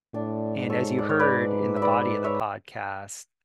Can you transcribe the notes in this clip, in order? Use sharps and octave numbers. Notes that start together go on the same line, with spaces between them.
A2 D4
G#2
A4 C#5
D5
C#5
B4 D5
E5
B4 D5
C#5 E5